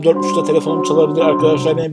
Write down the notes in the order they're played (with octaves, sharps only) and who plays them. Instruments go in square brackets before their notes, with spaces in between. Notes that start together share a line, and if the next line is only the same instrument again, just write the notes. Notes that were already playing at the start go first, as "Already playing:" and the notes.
Already playing: [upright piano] G3
[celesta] D4 F#4 C5 F#5 C6
[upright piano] F#3 [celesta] D4 F#4 C5 F#5 C6
[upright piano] F#3
[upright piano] F#3 [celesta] D4 F#4 C5 F#5 C6
[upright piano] C3
D3